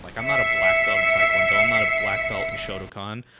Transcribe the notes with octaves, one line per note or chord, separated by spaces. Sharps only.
E5 C7 C#7